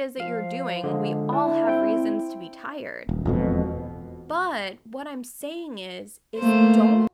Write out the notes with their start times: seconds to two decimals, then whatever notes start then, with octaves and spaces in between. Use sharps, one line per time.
0.20 F3 F5
0.84 D3 G#3
1.33 D4 E4
1.67 C4 G5
3.09 D#1
3.25 E1 F2 B2
6.37 A3 A#3 C5